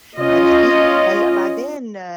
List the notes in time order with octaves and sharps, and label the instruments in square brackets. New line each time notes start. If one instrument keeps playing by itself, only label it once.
[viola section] C#4 F4 D#5